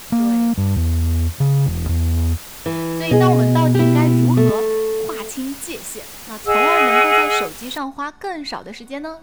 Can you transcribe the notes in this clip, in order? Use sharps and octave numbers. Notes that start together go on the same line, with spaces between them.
A#3
G2
E2
C#3
E1
E2
E3
B2 G#4 D#5
E4 G4
A3
G#4 D#5 F#5 E6